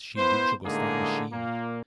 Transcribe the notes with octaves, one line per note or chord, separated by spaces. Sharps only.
B3 E4 B4 C5
A2 D3 G#3 A#3 D#4 G#4
A#2 A#3